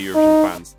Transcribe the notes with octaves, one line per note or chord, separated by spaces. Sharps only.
D#4